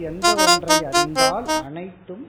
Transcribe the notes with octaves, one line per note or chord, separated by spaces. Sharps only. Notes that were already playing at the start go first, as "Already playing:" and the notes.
F4
D#4
F4
D#4
F4
C4
D#4